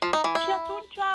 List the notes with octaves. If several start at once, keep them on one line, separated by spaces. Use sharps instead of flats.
F3
D#4
E3
E4